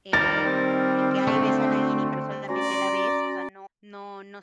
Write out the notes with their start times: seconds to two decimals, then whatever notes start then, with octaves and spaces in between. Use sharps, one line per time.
0.13 D#3 G3 A#4 A6
0.46 C4
1.27 D2 D3 A3
2.49 C#4 F#4 D5 G#5 A#5 C6